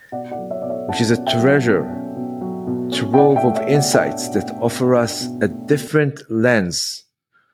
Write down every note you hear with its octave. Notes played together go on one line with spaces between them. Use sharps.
B2 D5 F#5
D5 F#5
F#3
C#5 E5
B2 D5
C#5 E5
C#4 F#5 A5
B2
E5 G5
F#3
B2
C#4
B2
F#3
B2
C#4
G5
B2 D5 F#5
E5 G5
A3
C#5 E5
B2
D5 F#5
D4 E5 G5
B2
A3
B2
D4
B2
A3
B2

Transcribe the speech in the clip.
which is a treasure trove of insights that offer us a different lens